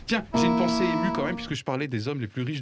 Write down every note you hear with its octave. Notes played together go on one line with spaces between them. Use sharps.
A#3 E4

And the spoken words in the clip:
Tiens, j'ai une pensée émue quand même, puisque je parlais des hommes les plus riches